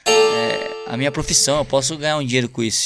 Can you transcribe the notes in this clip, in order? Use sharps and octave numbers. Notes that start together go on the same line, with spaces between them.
F4 G4 A4 D5 A#5